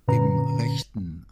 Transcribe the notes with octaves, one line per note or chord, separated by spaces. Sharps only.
F#2 A#2 D3 C#4 B4 A#5